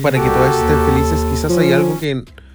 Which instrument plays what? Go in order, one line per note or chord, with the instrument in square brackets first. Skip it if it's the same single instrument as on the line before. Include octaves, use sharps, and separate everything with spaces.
[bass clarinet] C2 [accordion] A#3 F#4 G4 [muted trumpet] A4
[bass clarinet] D#2
[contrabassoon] F3 [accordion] C#4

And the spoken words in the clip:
Para que todas estén felices, quizás hay algo que